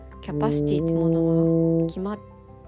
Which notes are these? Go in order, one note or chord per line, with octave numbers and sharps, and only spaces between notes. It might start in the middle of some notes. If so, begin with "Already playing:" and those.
D3
E3